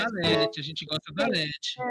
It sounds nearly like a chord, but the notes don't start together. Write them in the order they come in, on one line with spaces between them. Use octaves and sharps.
E4 A4 G#4 C#5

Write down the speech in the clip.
da Leti, a gente gosta da Leti.